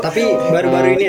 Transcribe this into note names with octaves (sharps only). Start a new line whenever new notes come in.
C4 B4 D#5
C3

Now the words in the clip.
tapi baru-baru ini